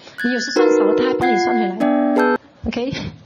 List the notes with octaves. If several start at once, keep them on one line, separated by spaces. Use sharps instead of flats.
F#6 G#6 A6
D#4 F#4 A#4 B4
F4 F#5 G#6 C7
B3 D4 D5 E5 G5
B3 G#4 B4 A5 E6 G6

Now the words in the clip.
你有时算少了，他还帮你算回来。OK，